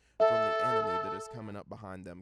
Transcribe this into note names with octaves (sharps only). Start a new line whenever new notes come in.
A4 E5